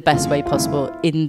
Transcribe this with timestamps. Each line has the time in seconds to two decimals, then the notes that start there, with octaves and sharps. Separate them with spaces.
0.12 G1 F2 C#3 E3 A3 F4
0.46 F4
0.52 G1 F2 C#3 E3 A3 E4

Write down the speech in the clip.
best way possible in